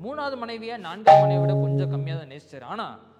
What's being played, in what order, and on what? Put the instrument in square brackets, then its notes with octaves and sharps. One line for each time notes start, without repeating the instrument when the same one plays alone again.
[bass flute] C#3 [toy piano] D#5 G#5 [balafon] G5